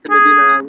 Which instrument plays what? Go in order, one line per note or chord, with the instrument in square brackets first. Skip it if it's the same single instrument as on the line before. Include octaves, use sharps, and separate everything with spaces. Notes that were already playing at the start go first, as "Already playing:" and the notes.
[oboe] G#4